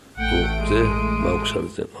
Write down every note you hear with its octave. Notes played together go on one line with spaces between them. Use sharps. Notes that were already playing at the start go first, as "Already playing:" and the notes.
A1 A3 F#5 G5 D7
G#3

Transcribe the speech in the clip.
זה, מה הוא קשר לזה,